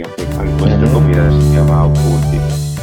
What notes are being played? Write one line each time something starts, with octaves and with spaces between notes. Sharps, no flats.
D2 D3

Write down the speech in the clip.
anche anche questo Mhm. gioco si chiama occulti.